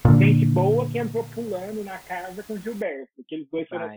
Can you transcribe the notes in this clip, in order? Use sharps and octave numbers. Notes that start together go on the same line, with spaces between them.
A#2 D3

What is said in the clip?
Gente boa que entrou pulando na casa com o Gilberto, que eles dois foram os